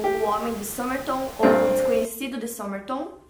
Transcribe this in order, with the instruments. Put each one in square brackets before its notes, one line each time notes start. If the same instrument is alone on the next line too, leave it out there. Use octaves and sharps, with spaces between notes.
[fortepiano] G4
[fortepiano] G2 A#2 C4 [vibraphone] C5